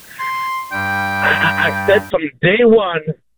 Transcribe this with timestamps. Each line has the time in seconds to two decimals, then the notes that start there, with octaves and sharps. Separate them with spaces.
0.20 C6
0.72 G2 G3 G5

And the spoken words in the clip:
I, I said from day one